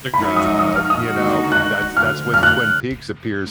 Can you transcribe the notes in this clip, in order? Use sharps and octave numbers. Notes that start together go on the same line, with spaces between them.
F3 G#3 D#4 F#4 B5
D#6
D#6
F6
D#6
D#2 D3 G#3 D#4 F#4
F#6
D2 D3 F3 F6
F6
F#6